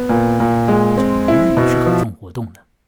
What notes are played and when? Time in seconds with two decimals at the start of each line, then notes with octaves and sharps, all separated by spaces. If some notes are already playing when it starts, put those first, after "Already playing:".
Already playing: B3
0.09 A#2
0.40 A#2
0.68 G#3
0.98 C4
1.28 E4
1.57 B2
1.86 F3